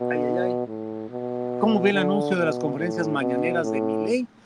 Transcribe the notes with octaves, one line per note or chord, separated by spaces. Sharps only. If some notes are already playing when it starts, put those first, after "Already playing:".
Already playing: B2
A2
B2
D3
B2
A2
B2
A2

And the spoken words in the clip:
Ay, ay, ay. ¿Cómo ve el anuncio de las conferencias mañaneras de mi ley?